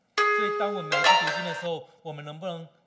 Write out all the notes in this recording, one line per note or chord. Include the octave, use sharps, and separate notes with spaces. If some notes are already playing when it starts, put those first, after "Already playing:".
G#4
C5 F5
D5 E5 A#5 E6
G6